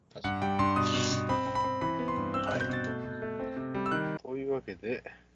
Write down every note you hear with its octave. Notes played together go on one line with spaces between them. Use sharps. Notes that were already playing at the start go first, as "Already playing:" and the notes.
G2 F#5
G3 G5
G2 C6
B2 D#6
B2
B2
C4 B5
C4
B5
C4
E3 B5
B3
C6
G2
C4 E6
B2 F#6
G6
B2 A6
A3
B2
A3
C4
C3
G3
E6
D#3 F#6